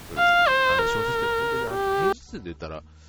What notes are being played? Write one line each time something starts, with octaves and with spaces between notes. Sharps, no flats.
F5
C5
A#4
G4